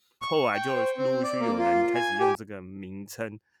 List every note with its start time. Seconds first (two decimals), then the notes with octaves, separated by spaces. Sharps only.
0.22 C#6
0.54 G5
0.73 C5
0.97 C4
1.23 D5
1.40 A#3
1.59 F4
1.95 G#5
2.20 G4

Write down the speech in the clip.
后来就陆续有人开始用这个名称